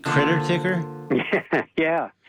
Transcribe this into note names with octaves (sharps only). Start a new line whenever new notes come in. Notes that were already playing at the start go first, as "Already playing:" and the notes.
D3 F3 A#3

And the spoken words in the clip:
critter ticker. yeah.